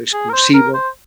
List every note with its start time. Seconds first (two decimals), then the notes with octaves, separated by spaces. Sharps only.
0.13 G#4
0.29 A#4
0.33 C5
0.54 A#4
0.74 C5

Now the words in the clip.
exclusivo